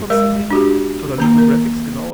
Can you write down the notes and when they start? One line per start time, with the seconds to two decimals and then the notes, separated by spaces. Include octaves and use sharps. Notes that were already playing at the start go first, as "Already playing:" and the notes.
0.10 G#3 A#4 D#5
0.51 D4 F#4 G4
1.18 D#3 A#3 A#5
1.38 A#4